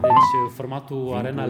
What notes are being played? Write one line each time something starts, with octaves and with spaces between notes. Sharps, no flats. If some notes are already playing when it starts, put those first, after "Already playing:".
D#5
A5
C6
B5